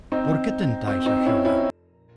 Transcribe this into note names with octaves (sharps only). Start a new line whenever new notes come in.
C4 D#4
C4
C4 D#4
C#4 E4
C#4 E4